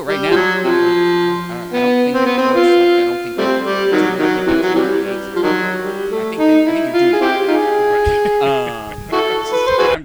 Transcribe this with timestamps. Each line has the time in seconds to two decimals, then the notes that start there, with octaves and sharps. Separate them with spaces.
0.09 G3
0.31 F3
0.36 F#3
0.64 C3 F3
1.73 B3
2.15 C4
2.26 B3
2.38 C4
2.56 F4
3.38 G3 A3 C4
3.64 G3
3.92 D#3 F#3
4.19 D#3 F#3
4.47 C3 E3
4.63 F#3
4.75 C3 E3 G3
5.02 G3
5.36 F3
5.43 D#3 F#3
5.84 G3
6.11 A3
6.39 D#4
6.66 E4
6.93 F4
7.13 G#4
7.21 C4 E4 G4
7.48 D#4 F4 G#4
9.12 E4 F#4 A4
9.53 B4
9.67 C5
9.79 F#4 G#4 B4